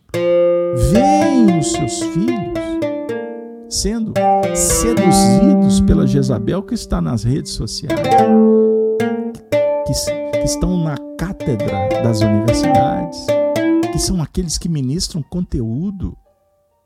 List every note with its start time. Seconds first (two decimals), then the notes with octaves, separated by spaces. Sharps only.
0.14 F3
0.95 G3
1.21 E4
1.48 F4
1.74 F4
2.01 E4
2.28 F4
2.55 E4
2.82 D4
3.09 A#3
4.16 G3
4.43 F3
4.70 E3
4.97 G3
7.90 E4
7.97 D4
8.04 C4
8.11 A#3
8.18 A3
9.00 A#3
9.52 D4
10.07 D4
10.33 D4
11.40 D4
11.60 D4
11.68 C4
11.91 F4
11.94 E4
12.21 E4
12.48 D4
12.63 C4
12.75 D4
13.28 D4
13.56 E4
13.83 F4